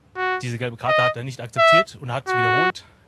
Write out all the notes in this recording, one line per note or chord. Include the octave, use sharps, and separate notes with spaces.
F#4
D#5
E5
F#4